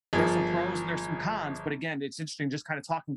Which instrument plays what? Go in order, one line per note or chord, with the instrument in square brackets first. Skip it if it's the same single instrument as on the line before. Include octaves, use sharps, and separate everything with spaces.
[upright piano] G1 F3 G#4 A#4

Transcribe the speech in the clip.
there's some pros and there's some cons, but again, it's interesting just kind of talking